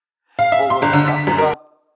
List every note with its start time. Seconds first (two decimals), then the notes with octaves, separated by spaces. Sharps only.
0.39 F5
0.52 E5
0.70 C6
0.82 G1
0.93 D3
1.08 B6
1.27 F#2
1.38 A#4